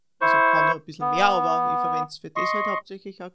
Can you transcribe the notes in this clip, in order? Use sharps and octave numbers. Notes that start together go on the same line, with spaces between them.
E4 C5 C#6
B3
D#5 C6 C#6